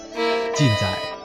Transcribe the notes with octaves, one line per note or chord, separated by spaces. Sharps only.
A#3 E4
D#5 B5